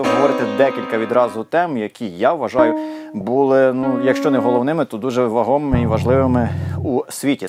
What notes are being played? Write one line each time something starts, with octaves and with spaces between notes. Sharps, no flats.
B3 C4 D#4 C#5
D#4
C#4
F#2 C3 D#3 F3